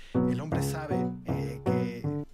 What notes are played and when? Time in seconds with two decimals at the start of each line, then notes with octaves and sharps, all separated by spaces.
0.15 B2 F#3 B3
0.52 C#2
0.90 B2 F#3 B3
1.29 C#2
1.66 B2 F#3 B3
2.04 D3